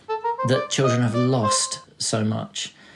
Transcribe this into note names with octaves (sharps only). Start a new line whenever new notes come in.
A4
A#4
C5
D5
D#5
D5
C5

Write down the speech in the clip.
that children have lost so much